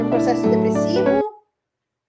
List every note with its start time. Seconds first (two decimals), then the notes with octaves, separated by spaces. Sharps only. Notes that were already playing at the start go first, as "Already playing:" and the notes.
Already playing: B2 A3 D4 D5
0.12 E4 E5
0.44 A2 F#3 A3
0.75 D4 D5
0.96 B4
1.06 C#4 C#5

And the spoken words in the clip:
um processo depressivo,